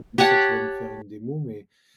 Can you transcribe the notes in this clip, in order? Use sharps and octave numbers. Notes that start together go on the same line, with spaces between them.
G4 C#5 F#5 A5